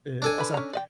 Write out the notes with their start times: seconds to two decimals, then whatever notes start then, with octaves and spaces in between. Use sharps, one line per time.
0.22 D4 A4 G#5
0.38 D3 B4 B5
0.54 C#4 A#5
0.73 D5 D#5 G5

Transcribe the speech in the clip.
Øh, altså,